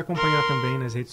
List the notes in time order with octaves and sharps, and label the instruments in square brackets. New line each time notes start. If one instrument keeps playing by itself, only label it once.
[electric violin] A#4 C6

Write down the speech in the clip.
acompanhar também nas redes